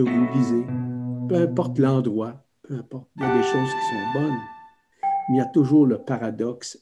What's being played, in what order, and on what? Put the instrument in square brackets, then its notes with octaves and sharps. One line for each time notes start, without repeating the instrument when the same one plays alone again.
[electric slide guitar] F#3 B3 F#4 A4 D#5 E5
B2
[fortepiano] G4 F#5 [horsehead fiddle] A5
[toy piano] G5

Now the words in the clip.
vous lisez, peu importe l'endroit, peu importe, il y a des choses qui sont bonnes, mais il y a toujours le paradoxe